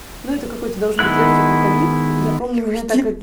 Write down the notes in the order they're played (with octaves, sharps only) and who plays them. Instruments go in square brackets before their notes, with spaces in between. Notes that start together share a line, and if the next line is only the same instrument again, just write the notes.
[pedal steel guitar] D#3 G#3 B3 E4 F#6